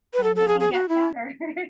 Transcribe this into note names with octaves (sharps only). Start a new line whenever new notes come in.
B4
A4
A4
G#4
G#4
F#4
E4